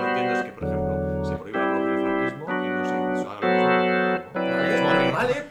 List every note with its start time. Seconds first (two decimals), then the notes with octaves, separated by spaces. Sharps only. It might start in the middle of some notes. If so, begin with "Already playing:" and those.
Already playing: G3 B3 F#4 C5
0.61 E2 D3 F#3
1.54 G3 C4 E4 G4
2.47 F#3 B3 D4 F#4
3.42 F#3 B3 F#4 A4 C5
4.35 F#3 C4 E4 B4 D5